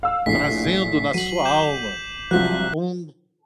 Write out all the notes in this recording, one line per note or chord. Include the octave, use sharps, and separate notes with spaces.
F5 E6
A#1 A2 B6 C7
F#3 D#7 F#7
D6 G6 E7
C2 F3 F#3 F#6 B6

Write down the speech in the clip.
trazendo na sua alma um,